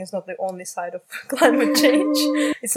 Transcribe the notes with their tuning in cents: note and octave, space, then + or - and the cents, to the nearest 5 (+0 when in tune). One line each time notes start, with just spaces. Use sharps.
D4 +25 C5 +0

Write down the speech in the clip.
is not the only side of climate change. it's